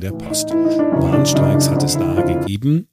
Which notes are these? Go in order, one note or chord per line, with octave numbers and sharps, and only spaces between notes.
A2 E3
D#4
A2 E3 E4
D#4
D4
F#2 C#3 E3 C#4
D4
F#2 C#3 E3 D#4
D4
F2 D3
E4
F2 D3 F4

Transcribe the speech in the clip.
der Post. Warnstreiks hat es da gegeben,